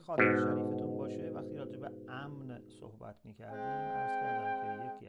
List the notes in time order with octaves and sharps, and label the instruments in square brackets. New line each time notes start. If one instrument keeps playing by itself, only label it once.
[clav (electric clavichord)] G#2 B2
[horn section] G#3 C4 G5